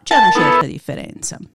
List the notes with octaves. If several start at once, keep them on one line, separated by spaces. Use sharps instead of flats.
A5
B3 E4 A4